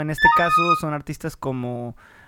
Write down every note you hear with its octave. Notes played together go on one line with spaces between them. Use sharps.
A6
A#5
D#6
A6
D#6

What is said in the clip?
En este caso son artistas como